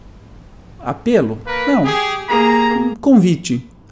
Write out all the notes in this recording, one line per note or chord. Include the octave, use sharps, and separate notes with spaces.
A#3 A#4 B4
G4 G#4
A#3 G4 G#4 A#5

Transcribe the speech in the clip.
apelo, não, um convite